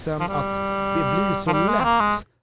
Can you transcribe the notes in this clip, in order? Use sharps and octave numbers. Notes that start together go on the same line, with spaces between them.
F3
G3
F3
G3
G#3
C4
A#3
G#3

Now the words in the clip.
sedan att det blir så lätt